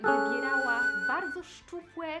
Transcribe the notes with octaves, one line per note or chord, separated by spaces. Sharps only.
C#4 G#4 A4 F#6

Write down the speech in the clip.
wybierała bardzo szczupłe